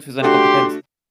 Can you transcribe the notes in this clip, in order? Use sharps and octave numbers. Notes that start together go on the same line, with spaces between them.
A3 D4 F#4 G4 C6